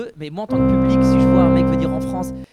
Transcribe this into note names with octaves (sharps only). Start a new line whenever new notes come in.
C2 C4